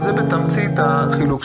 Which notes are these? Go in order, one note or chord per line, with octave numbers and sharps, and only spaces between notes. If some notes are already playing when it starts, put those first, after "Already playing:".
Already playing: C#3 E3 A#3 G5
C#3
E3
C#3
A#3 G5
C#3